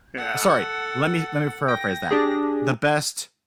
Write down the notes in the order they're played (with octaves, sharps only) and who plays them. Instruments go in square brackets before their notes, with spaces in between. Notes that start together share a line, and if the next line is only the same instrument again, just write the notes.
[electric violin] A4 F#5
[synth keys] G5 [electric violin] A#6
[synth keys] D4 G4 G#4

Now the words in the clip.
Yeah. sorry let me let me paraphrase that the best